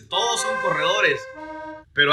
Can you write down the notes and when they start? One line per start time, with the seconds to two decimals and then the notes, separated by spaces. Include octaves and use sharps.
0.12 G4
0.36 C5
1.35 D#4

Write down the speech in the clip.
todos son corredores, pero